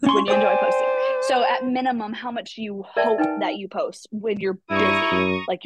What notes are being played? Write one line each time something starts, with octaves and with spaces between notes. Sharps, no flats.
C#4 C6 C#6
C5 D5 G5 G#5
A#4 D5 E5 G5 A5
D#4 B4 G5 G#5
G2 E4 A#5 C#6 D#6
F#2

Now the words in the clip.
when you enjoy posting. So at minimum how much do you hope that you post when you're busy, like